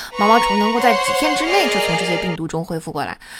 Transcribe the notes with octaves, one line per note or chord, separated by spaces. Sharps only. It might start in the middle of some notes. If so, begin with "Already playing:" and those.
B4 A#5 C#6
C5 C#5 F#5 C6
A#3 G#4 D5 D#5 F6 C7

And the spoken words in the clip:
毛毛虫能够在几天之内就从这些病毒中恢复过来，